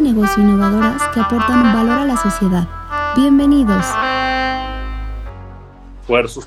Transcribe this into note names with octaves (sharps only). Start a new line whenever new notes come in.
G4
E4
D4
D4
G3
A3
D4
C4
D4
E4
D4
D4
C4
A3
C4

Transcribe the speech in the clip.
negocio innovadoras que aportan valor a la sociedad. Bienvenidos. Esfuerzos